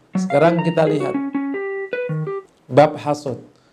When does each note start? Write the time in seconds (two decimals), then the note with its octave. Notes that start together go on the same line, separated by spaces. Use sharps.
0.15 F#3
0.30 F5
0.45 E4
0.59 A#5
0.87 G#4
1.00 F#4
1.14 C#4
1.35 C#4
1.54 G4
1.93 B4
2.09 D#3
2.27 G4